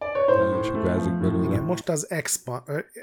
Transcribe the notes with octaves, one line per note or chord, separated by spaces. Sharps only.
D5
C#5
A2 C5
A2
A3
F3
A2
A2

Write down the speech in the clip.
sugázik belőle. Igen, most az expa,